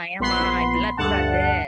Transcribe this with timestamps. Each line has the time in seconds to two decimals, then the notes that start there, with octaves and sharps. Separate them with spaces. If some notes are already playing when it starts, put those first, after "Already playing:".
0.20 A#1 B3 B5 C6
0.97 D2 G2 D3 F#5 A5